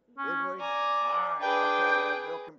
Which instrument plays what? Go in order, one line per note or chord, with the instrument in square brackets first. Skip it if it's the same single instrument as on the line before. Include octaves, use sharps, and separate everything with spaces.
[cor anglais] C#4
[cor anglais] D5 [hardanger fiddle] G#5 A#5
[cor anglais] D4 [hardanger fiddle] G#4 B4 [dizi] G5